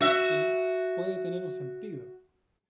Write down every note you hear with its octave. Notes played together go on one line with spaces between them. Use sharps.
F#4 E5